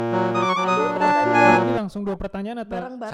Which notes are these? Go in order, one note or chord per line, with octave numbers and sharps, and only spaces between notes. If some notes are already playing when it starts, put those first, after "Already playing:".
Already playing: A#2
F#3
F#3 D#6
D6
C#6
F#3 D6
D#6
D4
D4 A5
A#2
G#5
F#3